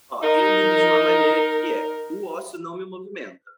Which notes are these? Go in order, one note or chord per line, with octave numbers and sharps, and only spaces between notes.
D#4 A#4